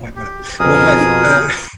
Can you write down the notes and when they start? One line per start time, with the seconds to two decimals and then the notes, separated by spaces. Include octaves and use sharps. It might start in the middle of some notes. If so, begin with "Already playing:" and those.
0.16 G4
0.59 F2 B2 G#4 A#4 D#6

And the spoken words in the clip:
Ouais, voilà. Bon, bref. Euh,